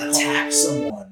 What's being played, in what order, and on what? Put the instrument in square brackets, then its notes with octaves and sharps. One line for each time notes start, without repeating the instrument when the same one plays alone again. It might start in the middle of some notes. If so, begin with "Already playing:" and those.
Already playing: [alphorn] D4 [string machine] A4
[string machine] A4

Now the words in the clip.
attack someone.